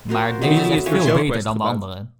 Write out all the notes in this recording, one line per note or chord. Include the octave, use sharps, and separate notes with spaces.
F4 F#4 A#4 C5
D#3 F#3 A3 B3
E5
E3 F3 C#5
C#5 D5 E5 C6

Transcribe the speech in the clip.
Maar Houdini deze is echt veel ShowQuest beter dan de andere.